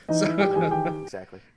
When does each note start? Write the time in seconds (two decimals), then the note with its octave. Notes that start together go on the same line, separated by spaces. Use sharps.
0.09 E3 D#4 D#5
0.24 E3 E4 E5
0.40 G3 G4 G5
0.55 E3 G#4 G#5
0.71 D#3 G4 G5